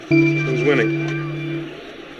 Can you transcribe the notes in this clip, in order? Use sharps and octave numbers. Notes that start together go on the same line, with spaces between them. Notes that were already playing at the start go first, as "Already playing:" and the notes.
D3 E4 D7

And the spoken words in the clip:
Who's winning?